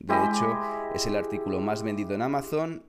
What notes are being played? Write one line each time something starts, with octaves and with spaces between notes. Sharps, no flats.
G#3 E4 G4 D#5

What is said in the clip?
De hecho, es el artículo más vendido en Amazon